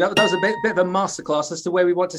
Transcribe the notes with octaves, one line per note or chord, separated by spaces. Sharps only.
A#5